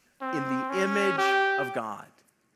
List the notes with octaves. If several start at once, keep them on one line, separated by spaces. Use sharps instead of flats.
C4
C#4
G4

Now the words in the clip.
in the image of God.